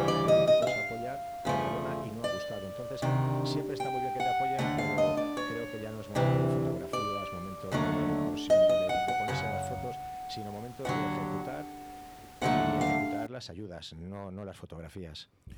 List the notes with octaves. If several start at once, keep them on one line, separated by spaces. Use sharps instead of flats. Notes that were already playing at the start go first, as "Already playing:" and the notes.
Already playing: D2 C#3 E3 G3
D5
D#5
D#5
E5
F5
E2 C#3 F3 A3
D5
D2 C3 D#3
G5
F#5
D#2 D3 F#3 A3 F#5
F5
D#5
D5
C#5
D2 C3 E3
D5
D#2 D3 F#3 A3
D#5
D#5
F#5
F#5
F#2 C#3 F#5
D#2 D3 F#3 F#5
D#2 D3 F#3 A3 F#5
F5